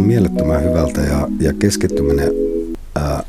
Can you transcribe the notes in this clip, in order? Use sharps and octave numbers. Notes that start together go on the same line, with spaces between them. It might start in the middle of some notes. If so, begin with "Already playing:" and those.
Already playing: F#3 B3 F#4
B3 D#4 F#4 B4 D#5
G#3 B3 D#4
G#3 D#4 F#4
A#3 C#4 E4 G#4 B4
B3 E4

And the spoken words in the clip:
mielettömän hyvältä ja, ja keskittyminen ää,